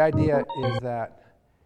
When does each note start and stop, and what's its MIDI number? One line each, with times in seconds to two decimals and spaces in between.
0.13 0.27 42
0.13 0.27 45
0.13 0.27 49
0.13 0.27 63
0.33 0.43 59
0.33 0.43 69
0.49 0.63 82
0.63 0.79 46
0.63 0.79 72
0.63 0.79 79
0.63 0.79 85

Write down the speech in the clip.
idea is that